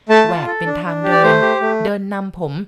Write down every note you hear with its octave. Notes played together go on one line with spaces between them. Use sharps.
A3 A5
F4
A4
D4
D4
G4
D5
A3 C5
G4
A3